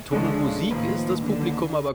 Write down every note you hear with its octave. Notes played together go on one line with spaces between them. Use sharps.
C#3 F3 G#3 D4 A4
A2 D#3 F3 A#3 B4
D3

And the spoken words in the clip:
Ton und Musik ist das Publikum aber